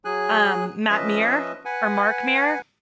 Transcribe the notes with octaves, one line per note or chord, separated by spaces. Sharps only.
F#3 G#4 G#5 F#6
F3 C#4 B4 D#5 E5
B4 F#5 G#5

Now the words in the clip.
um, Matt Meer or Mark Meer,